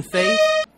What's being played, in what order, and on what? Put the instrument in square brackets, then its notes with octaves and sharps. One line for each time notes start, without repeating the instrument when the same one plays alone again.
[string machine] D#5